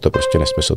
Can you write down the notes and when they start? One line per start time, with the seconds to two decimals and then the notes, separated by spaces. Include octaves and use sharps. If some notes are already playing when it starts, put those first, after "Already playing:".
0.14 C5